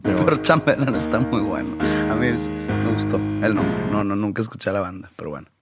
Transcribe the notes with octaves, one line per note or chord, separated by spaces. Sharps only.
G#1 G#2 D#3 G#3 D#4
D#2 D#3 A#3 D#4
D#2 D#3 G#3 D#4
G#1 G#2 D#3
C2 A#2 F3 G#3